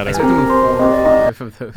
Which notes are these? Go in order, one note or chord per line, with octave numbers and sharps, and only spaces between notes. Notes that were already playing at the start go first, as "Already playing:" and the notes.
G#5
C4 G4 A#4 A#5
C5 C6
C4 G4 D#5
D5
D#4 D#5